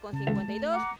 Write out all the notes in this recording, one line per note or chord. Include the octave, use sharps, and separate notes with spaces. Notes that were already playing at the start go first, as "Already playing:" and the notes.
C#3 A5
C#2
A3
F#5 A#5 D6